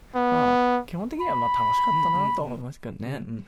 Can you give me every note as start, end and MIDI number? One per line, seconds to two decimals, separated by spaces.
0.15 0.79 59
1.21 2.39 83